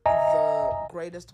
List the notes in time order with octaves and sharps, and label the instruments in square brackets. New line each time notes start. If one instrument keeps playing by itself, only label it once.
[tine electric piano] D#5 E5 G#5 A#5